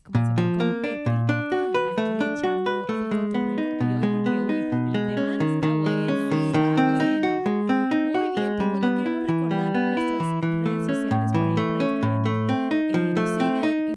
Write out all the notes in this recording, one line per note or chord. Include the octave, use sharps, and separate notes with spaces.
A#2
F3
A#3
D4
A#2
D4
F#4
B4
A3
D4
F#4
B4
A3
G#3
B3
D#4
B2
G#3
B3
D#4
B2
G#3
C#4
D#3
D#3
G#3
C#4
D#3
D#3
C4
D#4
F#4
G#3
C4
D#4
F#4
G#3
G3
B3
E4
E3
G3
B3
E4
E3
E3
A3
C#4
A2
E3
A3
C#4
A2
A3
C4
D#4
F3
A3
C4
D#4